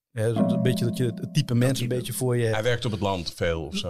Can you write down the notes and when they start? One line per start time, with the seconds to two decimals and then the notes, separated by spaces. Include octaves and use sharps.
0.36 F3 G3 G#3